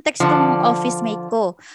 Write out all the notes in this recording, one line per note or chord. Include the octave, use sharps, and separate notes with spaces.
D3 F3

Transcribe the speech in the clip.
text tong office mate ko.